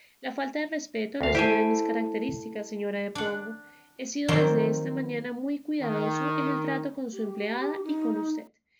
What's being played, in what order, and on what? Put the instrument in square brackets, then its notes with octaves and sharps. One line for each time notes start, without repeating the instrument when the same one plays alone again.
[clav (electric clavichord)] D2 F5
[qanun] A3 E4 [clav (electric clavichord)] G4 C5 G#5
[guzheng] D4 F#5
D#3 F3 F#3 A#3 C4
[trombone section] D#3
[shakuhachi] G4
D#4